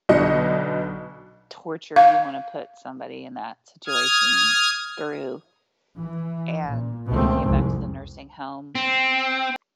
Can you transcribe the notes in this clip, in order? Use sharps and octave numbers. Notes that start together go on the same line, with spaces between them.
B1 B2 D3 D#5 C#7
F5
D#6 F6 G#6
E3
A#2
C#2 B2 D#3 A3 C4
C2 F2 G#2 C3
C4